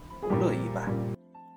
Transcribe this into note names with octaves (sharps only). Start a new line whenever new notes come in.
G#4
A#2 G3 G4
A#2 G3